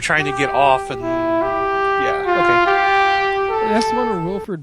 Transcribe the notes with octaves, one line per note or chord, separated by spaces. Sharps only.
G4
E4
G4
F4
G4
A4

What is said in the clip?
trying to get off, and yeah, okay. That's the one where Wilford